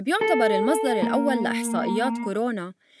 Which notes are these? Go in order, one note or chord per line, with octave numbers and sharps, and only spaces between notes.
A4
A#3